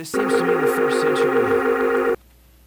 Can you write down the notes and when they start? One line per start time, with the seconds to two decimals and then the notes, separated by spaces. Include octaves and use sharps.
0.14 C4 F#4 G#4 A#4